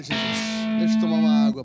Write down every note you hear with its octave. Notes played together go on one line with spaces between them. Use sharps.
A3 A#5